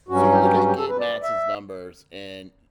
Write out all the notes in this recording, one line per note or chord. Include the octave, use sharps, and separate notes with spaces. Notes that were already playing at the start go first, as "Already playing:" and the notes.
G2 F#3 C#4 F#4
G4
G4
F#4
G4
A4
B4
D5
E5